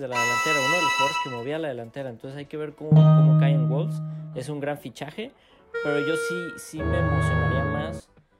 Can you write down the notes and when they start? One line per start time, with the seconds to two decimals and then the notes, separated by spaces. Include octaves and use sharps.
0.14 B5 E6
2.92 D#3 D#5
5.74 A#4
6.80 E2 A2 D#3 C#5